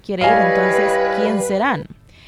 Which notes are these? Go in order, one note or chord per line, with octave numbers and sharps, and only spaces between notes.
G3 E4 B4 C#5 D#5 F5 G#5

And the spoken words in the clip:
quiere ir, entonces, ¿quién serán?